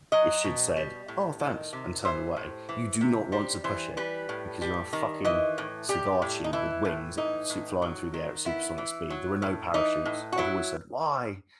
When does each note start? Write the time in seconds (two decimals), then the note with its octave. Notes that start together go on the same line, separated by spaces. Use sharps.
0.12 F#3 D#5
0.44 B2
0.77 G3
1.08 A2
1.40 D#3
1.73 C3
2.05 E3 C5
2.37 A2
2.69 E3
3.01 C3
3.32 G3 C5
3.64 E3 C5
3.97 G3 B4
4.29 A2
4.62 G3
4.93 D#3
5.25 E3 D#5
5.58 A2
5.89 G3 G4
6.22 A2
6.44 D#4
6.53 E3 E4
6.85 A2
7.17 E3 D#4
7.50 A2
7.82 F#3
8.14 D#3
8.45 B3 E4
8.78 E3
9.10 F#3
9.42 A2
9.74 E3 D#4
10.06 A2
10.32 F#4
10.38 F#3 E4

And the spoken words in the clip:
if she'd said, oh, thanks, and turned away, you do not want to push it because you're on a fucking cigar tube with wings flying through the air at supersonic speed. There were no parachutes. I've always said, why?